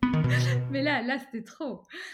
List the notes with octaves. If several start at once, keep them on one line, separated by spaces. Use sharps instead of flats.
B3
D#3
B2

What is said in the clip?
Mais là, là, c'était trop.